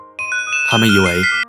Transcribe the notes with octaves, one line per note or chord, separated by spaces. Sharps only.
D#7
F#6
E7
G7
F6
C7
B6